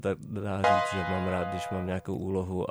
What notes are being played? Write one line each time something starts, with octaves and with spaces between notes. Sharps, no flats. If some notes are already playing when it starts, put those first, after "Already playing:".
B4 D#5 F5 G#5 C6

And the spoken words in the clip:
tak dá říct, že mám rád, když mám nějakou úlohu